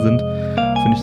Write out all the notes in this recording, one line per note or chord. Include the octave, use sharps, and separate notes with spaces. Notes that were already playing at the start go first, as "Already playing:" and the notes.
Already playing: F2 C3 G#3 D#5
C2 A#2 A#3 F5
G#5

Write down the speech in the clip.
sind, finde ich